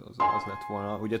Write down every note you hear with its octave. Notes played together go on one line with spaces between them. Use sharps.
G#5 C6